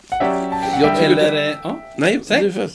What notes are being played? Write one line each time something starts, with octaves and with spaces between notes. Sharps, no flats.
F#5
F#3 C#4 G4 D5 E5 G5
A5
G5
F#5
D3 G3 E5 G5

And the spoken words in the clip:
Eller, det, ja. nej, säg.